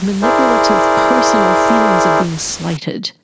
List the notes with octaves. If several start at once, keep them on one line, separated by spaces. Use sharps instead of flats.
E4 G#4 A#4 C5 D5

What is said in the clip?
manipulative personal feelings of being slighted.